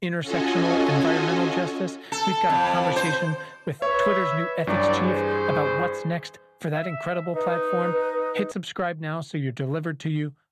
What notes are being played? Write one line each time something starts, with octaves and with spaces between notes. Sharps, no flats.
C#4 F4 F#4 A4 D#5 G#5
A4
F2
C5
B4 C#5 E5
G2 E3 F#3 D5
G#4 C5
E5
D#4 B4